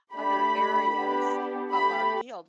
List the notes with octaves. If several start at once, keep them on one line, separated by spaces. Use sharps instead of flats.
A3 D4 G4 B5
B3 D4 G4
A3 G4 B5